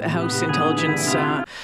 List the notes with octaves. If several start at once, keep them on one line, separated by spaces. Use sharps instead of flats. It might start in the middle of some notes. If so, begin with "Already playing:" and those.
Already playing: A2
C3
B3
C3
D3 G#4
E3
E4
D3
C3 F4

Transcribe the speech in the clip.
House Intelligence.